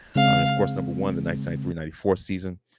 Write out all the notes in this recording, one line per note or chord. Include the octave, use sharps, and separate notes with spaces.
C#3 G#3 C4 F5